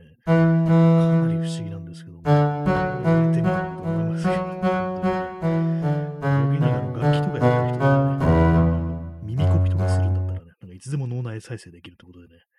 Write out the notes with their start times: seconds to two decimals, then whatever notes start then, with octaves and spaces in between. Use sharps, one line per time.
0.27 E3
0.67 E3
2.25 D3
2.66 F#3
3.05 E3
3.44 F#3
3.84 E3
4.24 F#3
4.63 F#3
5.03 F#3
5.42 E3
5.82 D3
6.22 C#3
6.61 B2
7.02 D3
7.41 B2
7.80 C#3
8.20 E2
9.38 F#2
9.78 F#2